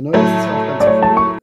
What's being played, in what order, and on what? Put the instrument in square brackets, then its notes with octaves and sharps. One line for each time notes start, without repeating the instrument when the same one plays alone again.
[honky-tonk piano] A2 F#3 A3
[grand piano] D5
C#5
A5
C#6